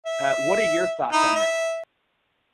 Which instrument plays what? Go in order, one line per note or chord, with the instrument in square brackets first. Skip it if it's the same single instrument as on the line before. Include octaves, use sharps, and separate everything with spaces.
[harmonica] E5
D#4 E4
E5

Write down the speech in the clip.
Uh, what are your thoughts on this?